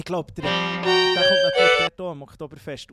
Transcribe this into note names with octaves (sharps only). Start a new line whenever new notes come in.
F3 G3 C4
F#4 G5 A#5
C#5 G6
A4 B4 D5 F#5